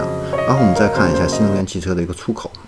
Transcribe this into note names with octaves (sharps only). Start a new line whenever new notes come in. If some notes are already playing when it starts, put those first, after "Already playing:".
Already playing: F2 C#3 F#3 D#5
C#5
D#5
F5
A#4
F2 C#3 F#3 A#3 C#4 C5
C5
D#5